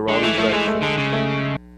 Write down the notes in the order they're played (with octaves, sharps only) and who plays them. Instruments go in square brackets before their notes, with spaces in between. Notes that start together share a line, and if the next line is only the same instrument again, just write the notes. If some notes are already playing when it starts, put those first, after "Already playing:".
[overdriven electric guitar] D3 [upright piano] G#3
[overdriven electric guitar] E3 [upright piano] A3
[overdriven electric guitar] F3 [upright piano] A3
[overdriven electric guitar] E3 [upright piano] G#3
[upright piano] A3
[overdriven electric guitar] D3 [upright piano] G#3
[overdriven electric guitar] C#3
[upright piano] A3